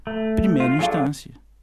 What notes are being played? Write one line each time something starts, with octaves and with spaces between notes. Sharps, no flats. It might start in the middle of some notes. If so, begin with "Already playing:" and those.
A3
D#4 F4
F#3 D4 G#4 A4 F5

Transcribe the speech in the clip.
primeira instância.